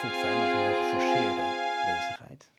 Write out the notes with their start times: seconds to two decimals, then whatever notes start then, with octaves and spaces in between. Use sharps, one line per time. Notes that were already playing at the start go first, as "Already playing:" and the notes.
Already playing: C4 F4 G#4 F5 G#5
1.09 F5 G#5
1.42 F5 G#5